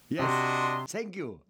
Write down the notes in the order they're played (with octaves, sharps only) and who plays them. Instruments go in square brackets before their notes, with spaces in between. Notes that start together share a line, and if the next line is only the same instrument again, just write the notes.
[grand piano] C3 [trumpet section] D4 F#4 D#5 [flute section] C6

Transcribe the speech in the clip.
Yes. Thank you.